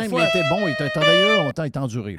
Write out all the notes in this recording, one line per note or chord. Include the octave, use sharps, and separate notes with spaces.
E5
D#5
D5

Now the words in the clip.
même, fois. il était bon, il t'a travaillé là longtemps, il t'a enduré.